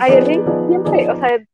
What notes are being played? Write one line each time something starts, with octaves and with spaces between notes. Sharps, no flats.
F3 B3 D#4 G#4 D5
F3 B3 D#4 G#4 D5
F3 B3 D#4 G#4 D5